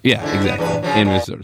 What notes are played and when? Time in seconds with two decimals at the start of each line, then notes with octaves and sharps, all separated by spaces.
0.21 G#2 D3 E4
0.44 B3
0.58 E2 G2 B4
0.83 C#3 F3 F#3
1.05 A#2